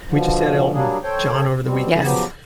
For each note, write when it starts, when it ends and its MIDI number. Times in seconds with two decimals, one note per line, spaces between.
0.09 0.71 47
0.09 0.71 50
0.09 0.71 53
0.74 0.98 54
0.74 0.98 55
0.74 0.98 58
0.74 0.98 62
0.74 0.98 68
1.04 1.44 69
1.04 1.44 72
1.04 1.44 73
1.04 1.44 79
1.65 1.89 47
1.65 1.89 55
1.65 1.89 60
2.03 2.24 49
2.03 2.24 53
2.03 2.24 54
2.03 2.24 59
2.03 2.24 67